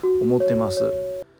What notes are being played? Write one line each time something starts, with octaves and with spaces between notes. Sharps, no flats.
F#4
C#5
C#5